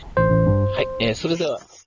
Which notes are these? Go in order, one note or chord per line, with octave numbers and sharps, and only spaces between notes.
A1 C5
A1
G2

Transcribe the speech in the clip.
はい、えーそれでは、